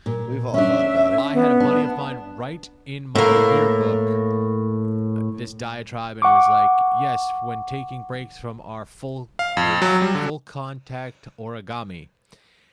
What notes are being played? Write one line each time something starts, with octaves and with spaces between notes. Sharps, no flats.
A#2
C#4 D4 E5
B3
D4
A2 A#3
F#5 C#6 D6
F5
F2
F#3
G3
D3